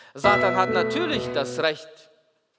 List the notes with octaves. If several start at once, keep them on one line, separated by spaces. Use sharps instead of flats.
B2 E5
A3
B2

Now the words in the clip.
Satan hat natürlich das Recht